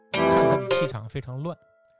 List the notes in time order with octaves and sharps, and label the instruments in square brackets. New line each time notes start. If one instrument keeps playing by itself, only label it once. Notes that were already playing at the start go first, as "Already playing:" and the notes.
[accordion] F2 E3 A3 E4 [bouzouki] G3
[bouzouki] F3